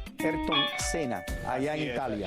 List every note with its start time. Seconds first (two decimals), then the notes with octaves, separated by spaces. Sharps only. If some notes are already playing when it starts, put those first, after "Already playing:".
0.20 D#4
0.52 D5 G#5 C#6 D6
0.73 D5 F#5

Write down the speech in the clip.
Ayrton Senna, allá Así en es, Italia.